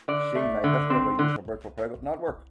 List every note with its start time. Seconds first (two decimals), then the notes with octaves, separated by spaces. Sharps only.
0.08 D3 D5
0.35 A3
0.64 D3
0.90 C4
1.19 D3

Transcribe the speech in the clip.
see my history of a use of virtual private network?